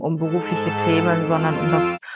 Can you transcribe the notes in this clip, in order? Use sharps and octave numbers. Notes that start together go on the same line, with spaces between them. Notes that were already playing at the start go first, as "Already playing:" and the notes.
G#2 A4 E7
F2 F4 E6 D7